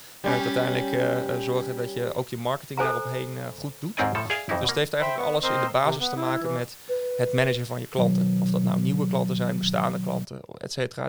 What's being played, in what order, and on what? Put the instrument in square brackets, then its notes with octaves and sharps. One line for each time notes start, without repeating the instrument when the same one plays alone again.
[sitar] G3 C#4
[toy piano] A4 C5 G#5 A#5
[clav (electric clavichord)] D#2 G#2 C4 C#4 D5 G#5
A2 F3 A4
G#4 D5 E5 F5 G#5
F2 E3 D#4 E4
B2 A#3
[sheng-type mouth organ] C5 E5 G5 B5
B3 C#6
C4 A#4 C5 D#5 C6 E6
[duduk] C3
B3
E4
E3
[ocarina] B4
[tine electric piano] B2 D#3 F#3